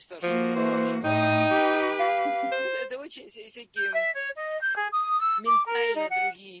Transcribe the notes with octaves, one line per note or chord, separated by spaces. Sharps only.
F3 A#3 F#4
E3 C5
A2 D#4 G5 D#6
G4 B4
F5
C5
G6
E5
C#5
D#5
G6
G#4
D#6
E6
D6
A#4
D#4
F#5